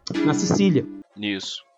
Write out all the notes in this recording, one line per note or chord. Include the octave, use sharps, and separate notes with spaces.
G3 D4 E4 G#4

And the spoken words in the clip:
na Sicília. Isso.